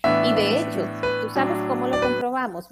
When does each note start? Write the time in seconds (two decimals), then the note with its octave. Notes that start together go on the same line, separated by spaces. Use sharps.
0.04 A2 E3 B3 D4 E5
0.36 E5
1.03 B4
1.35 A2 F#3 D4
1.93 D5
2.02 B4